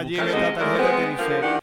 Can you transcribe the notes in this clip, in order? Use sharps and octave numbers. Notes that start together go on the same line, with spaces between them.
E3 A3 C#4 A4 A#4
E2 C3 G#3 F#4 D#5
F#3 G#3 A3 E4 A#4 D5
G#3 B3 C4
D3 F3 A#3
D#3 E3 D4 G4 F#5